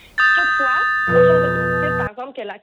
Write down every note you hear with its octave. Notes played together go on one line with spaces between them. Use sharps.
D#6 G6 A6
F2 B2 F3